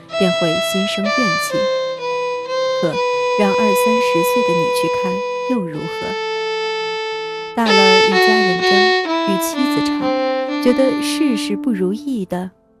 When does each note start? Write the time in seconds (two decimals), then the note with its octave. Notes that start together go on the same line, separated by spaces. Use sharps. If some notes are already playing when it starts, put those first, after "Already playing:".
0.11 E5
1.05 D5
1.52 C5
2.00 B4
2.47 C5
2.94 B4
5.77 A4
7.66 A4
8.13 F#4
8.61 F#4
9.07 E4
9.55 D4
10.02 C4
10.50 D4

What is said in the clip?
便会心生怨气。可让二三十岁的你去看，又如何？大了，与家人争，与妻子吵，觉得事事不如意的，